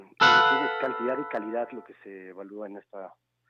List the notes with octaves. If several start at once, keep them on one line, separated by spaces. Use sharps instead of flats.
A4 B4 F5 F#5